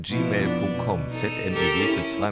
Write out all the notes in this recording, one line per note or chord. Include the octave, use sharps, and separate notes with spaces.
B2 F3 E4
F2 B3 D4
B2
D#4 A4
G4 A4 A#4
C#4 E4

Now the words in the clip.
gmail.com. ZMEW für zwei